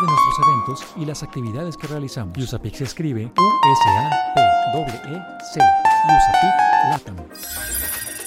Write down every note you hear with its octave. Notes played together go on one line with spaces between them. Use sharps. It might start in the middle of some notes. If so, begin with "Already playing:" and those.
Already playing: D6
C6
C#6
C#6
C6
A#5
A#5
A5
F#5
F5
G5
A5
G5
F#5
G#5
A5